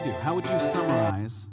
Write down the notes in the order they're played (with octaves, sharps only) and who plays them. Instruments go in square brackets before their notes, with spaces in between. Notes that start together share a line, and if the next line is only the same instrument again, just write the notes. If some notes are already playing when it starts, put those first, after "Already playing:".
Already playing: [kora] A#2 [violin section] G4 C5 E5 A5
[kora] C3 [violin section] D4 G4 C5 E5 A5
[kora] D3
E3
E3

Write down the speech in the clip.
do? How would you summarize